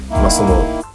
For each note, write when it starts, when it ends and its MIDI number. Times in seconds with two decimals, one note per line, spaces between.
0.10 0.80 51
0.10 0.80 58
0.10 0.80 64